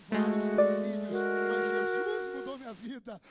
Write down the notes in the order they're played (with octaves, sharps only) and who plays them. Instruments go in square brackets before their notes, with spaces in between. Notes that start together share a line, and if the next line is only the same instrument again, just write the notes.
[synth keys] G#3 A3 [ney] F#4
[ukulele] D5
[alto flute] F#4 [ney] A#4